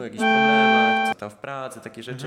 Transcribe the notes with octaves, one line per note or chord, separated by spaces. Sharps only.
A3 G5